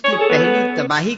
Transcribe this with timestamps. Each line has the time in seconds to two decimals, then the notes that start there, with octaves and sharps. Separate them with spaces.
0.04 C#5
0.13 G#4
0.21 A4
0.30 B3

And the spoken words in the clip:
کی پہلی تباہی